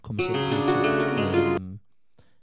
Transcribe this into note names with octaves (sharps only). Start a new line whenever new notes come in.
F#3
C#3
D4
F#4
A3
A#4
G#3
F4